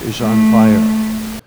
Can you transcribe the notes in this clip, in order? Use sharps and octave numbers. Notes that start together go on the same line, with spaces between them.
A3